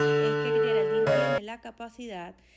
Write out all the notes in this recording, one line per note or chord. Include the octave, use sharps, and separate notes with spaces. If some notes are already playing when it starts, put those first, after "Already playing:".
Already playing: D3 A4
C#3 D#5
D5